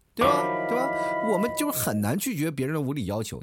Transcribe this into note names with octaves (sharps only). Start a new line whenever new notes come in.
D#3 F3 F#3 E4 D#5 F5 B5 D6